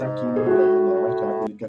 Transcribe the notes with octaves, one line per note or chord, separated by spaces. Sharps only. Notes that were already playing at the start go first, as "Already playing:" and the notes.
Already playing: G#2
G#4
A2 F#4